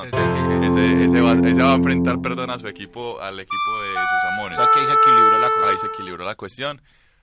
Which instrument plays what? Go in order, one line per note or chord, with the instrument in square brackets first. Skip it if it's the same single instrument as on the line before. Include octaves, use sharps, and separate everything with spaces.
[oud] F2 C3
[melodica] D6
F#5
A4